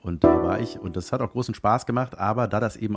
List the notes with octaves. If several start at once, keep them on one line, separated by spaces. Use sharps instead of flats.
D4 E4 F#4 B4 D5 E5